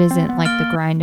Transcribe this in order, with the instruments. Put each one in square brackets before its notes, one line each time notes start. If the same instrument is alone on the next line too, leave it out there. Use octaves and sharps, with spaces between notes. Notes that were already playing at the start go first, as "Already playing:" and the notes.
Already playing: [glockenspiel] C6 E6 A6
[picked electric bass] C4
B3
[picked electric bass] A#3 [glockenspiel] F6 A6 D7 G7